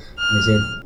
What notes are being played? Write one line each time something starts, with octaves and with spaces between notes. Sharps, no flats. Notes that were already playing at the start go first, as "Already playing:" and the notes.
F6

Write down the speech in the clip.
那些